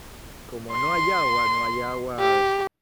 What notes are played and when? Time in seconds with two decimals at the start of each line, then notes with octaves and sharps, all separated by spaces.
0.72 C6
2.19 G4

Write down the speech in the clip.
como no hay agua, no hay agua,